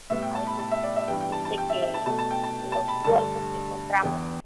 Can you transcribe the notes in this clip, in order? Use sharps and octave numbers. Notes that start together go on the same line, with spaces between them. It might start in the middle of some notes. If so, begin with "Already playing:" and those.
A2 G3 B3 E5
G5
A5
B5
A5
E5
D5
E5
G2 E3 G3 B3 G5
G5
A5
A5
G5
E5
E5
A5
B2 A3 A5
A5
G5
A5
A5
B5
G2 D3 A3 A5
E2 E3 B3 G5